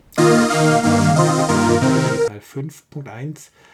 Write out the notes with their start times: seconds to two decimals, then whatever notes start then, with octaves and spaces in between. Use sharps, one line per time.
0.18 D#3 A#3 F4 D#5
0.50 D#3 A#3 D#4 F5
0.83 G2 D#3 A#3 F5
1.16 D#3 C4 F4 D#5
1.48 G2 D#3 A#3 F4 A#4
1.81 C3 D#3 C4